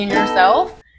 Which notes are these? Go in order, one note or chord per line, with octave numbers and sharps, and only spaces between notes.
B3 D#4 A4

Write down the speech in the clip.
in yourself